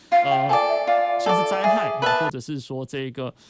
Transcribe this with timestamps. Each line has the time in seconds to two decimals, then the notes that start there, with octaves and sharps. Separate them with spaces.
0.12 F4 F5
0.31 G5
0.49 A4 G#5
0.53 D5
0.69 E5
0.87 F4 D5
1.26 A4 D5
1.64 G#4 E5
2.02 B4 E5 A5